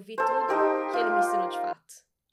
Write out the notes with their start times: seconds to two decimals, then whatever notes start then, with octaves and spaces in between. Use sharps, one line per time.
0.18 A4 C5
0.49 D#4 G4 A#4
0.93 F4